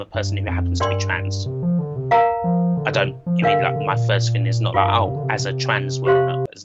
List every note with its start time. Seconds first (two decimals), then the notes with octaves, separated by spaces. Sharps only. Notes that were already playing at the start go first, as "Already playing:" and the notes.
0.14 G2
0.47 F2
0.80 G2 D4 A#4 D5 G5 C6
1.13 G2
1.46 C3
1.63 F3
1.79 D3
1.96 C3
2.11 A#4 F5 A#5
2.44 F3
2.77 D3
2.94 C3
3.26 F3
3.42 D3 D4 A#4 F5
3.60 C3
3.76 D3
3.92 A#2
4.74 G2 F4 A#4 F5
5.07 C3
5.15 D3
5.23 C3
5.39 C3
6.05 G4 C5 F5 C6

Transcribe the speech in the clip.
a person who happens to be trans. I don't. I mean, like my first thing is not like, oh, as a trans woman, as